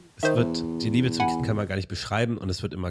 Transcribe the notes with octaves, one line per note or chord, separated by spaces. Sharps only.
D#3 C5 E5
E2
F#5 G#5 B5